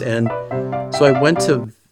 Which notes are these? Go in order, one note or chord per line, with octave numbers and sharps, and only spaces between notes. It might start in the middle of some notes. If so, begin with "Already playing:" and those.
Already playing: B2
E5
B4 D5
C3 G3 C5 E5
D5 F5
E5 G5
E5
D5 F5
C3 G3 D5 F5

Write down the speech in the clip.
And so I went to